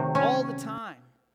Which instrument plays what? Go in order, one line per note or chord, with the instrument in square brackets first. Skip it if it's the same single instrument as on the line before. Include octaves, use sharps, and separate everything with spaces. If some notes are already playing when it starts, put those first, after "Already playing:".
Already playing: [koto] C3 D#3 F#3 A3
C#4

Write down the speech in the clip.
all the time.